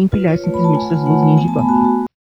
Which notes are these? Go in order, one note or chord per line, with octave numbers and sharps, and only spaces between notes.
F4 B4
F4 C#5
A3
B5
A3
A5
A3 G#5
F#5
F4 G#5
A3 F#5
A3
B3 G#5
A5
B3
B5
F#4 A5
F#4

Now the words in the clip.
empilhar é simplesmente essas duas linhas de baixo.